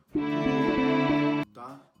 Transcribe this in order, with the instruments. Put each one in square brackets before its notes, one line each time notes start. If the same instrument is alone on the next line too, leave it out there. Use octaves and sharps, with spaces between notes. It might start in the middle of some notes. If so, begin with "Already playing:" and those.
[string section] D3 A3 E4 [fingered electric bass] D4
[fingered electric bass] C4
D4
C4
D4